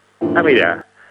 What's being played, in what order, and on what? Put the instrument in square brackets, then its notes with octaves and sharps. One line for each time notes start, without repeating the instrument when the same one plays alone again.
[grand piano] F#2 A2 E3 F3 D4